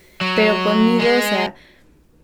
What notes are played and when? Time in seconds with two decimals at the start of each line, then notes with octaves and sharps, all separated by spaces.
0.21 F#3
0.99 G#3